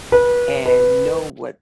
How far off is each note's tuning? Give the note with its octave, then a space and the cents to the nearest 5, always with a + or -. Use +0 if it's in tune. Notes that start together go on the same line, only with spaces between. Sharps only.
B4 -25
B4 +5